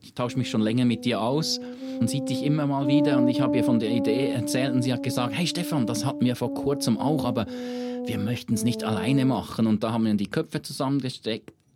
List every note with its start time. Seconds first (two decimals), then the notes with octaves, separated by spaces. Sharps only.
0.24 C4
0.75 B3
1.27 B3
1.79 C4
2.83 D4
3.34 D4
3.86 C#4
4.38 D4
4.89 C#4
5.41 D4
6.44 C#4
6.96 C4
7.48 B3
8.51 A3